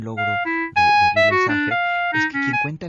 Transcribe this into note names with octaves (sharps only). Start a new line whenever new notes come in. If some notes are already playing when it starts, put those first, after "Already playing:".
F5
E4
G#5
E5
F#4
D4
F5
D#4
C#4
G#5